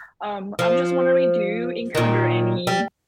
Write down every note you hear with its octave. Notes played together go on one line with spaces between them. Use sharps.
F3
A#2 D#3
G3